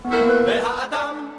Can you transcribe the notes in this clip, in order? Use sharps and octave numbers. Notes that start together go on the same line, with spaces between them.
B3
A#4
A#3
B4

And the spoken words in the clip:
והאדם